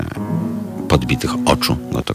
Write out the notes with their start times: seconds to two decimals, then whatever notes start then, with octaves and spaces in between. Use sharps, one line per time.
0.17 G#2
0.27 A#2 E3
0.39 G#3
0.52 G#3
0.64 F#3
0.76 C#4
0.87 D#4
1.00 B3
1.24 B2
1.72 F#3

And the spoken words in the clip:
podbitych oczu, no to